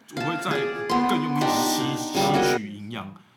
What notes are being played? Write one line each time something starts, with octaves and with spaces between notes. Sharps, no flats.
F5 A5
G#4 D5
B3 C6
D4 D#4 G4
C#3 G3
F#4 A#4 C#5 D#5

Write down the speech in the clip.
我会再更用力 吸吸取营养，